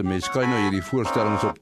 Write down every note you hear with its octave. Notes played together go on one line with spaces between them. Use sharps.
G4
C#5 F#5
F#4 A4 G#5 B5
E5
A#3 C4 C#4 D#4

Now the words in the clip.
mense kyk nou hierdie voorstellings op